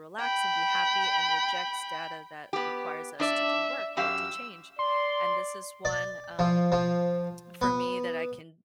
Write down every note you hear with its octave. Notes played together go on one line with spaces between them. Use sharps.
G5 B5
B3 G4
D4 D5 E5
F#2 G4 F5 E6
D5 C6
D5
F3
F3
B3